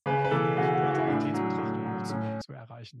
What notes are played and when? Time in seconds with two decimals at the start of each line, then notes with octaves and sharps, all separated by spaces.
0.06 C#3 B4
0.24 B4
0.31 E3 A4
0.56 C#3 F#4
0.74 F#4
0.83 E3
0.91 F#4
0.98 E4
1.07 A2 D4
1.14 E4
1.34 F#3
1.58 A2
1.85 F#3
2.09 A2 C#4